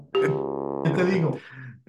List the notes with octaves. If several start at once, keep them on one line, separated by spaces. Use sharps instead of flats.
C#2 G4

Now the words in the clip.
¿Qué te digo?